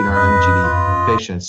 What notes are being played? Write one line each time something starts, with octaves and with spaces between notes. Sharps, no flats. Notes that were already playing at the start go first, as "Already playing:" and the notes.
Already playing: B4
F2
F#2 D#5
F2
F#2
F2 F4
F#2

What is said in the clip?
in our MGD patients.